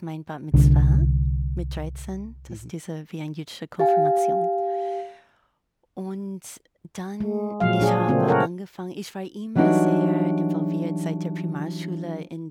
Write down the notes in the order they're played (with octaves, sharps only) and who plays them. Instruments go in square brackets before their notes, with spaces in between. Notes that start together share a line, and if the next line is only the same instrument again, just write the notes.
[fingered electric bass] C2 D3
[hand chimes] G4 F5 G#5
[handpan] G#3
A#2 F3 F#3 F5
A#2 D4 G#4 F5
C#3 A3 A#3 C4 D4
A4 A#4 C#5 F#5
[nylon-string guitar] E3 F#3 G3 D4 D#4 F#4